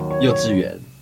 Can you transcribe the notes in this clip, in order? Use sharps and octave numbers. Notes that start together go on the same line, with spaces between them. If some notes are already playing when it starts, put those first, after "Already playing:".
Already playing: D#2 D#3 F#3
C#5
C#5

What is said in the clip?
幼稚园。